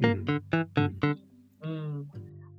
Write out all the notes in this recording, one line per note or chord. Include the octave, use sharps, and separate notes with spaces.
A#3
D3
E3
D3
D3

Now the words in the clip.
ん、うん、うん。